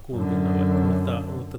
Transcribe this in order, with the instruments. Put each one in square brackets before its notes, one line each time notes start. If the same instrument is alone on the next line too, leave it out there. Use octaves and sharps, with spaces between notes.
[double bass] F#2 D3